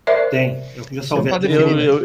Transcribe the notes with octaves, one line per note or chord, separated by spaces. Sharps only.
A#4 C5 D5 E5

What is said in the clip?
tem. Eu já salvei tá Eu, definido. eu,